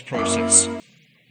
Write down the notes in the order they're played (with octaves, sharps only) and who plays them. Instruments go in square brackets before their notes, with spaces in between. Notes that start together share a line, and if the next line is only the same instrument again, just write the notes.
[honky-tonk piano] F#2 [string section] A#3 E4 [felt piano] E5 D6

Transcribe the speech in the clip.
process.